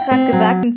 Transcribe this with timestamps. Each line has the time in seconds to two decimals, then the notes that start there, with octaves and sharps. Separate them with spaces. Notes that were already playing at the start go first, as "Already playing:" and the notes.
Already playing: G5
0.11 C4
0.33 F#3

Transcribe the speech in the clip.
gerade gesagt,